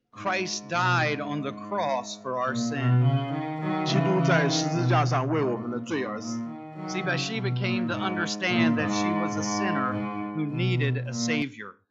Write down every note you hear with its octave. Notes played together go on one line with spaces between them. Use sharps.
G#2
B2
G#2
A#2
B2
C#3
D#3
D#3 F#3
C#3 E3
C#3 E3
D#3
B2
G#2
A#2
G#2
A#2
D#3
D#3 F#3
C#3
B2
A#2
G#2
A#2
G#2
G#2
G#2
B2
A#2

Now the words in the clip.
Christ died on the cross for our sin. 基督在十字架上为我们的罪而死。See, Bathsheba came to understand that she was a sinner who needed a Savior.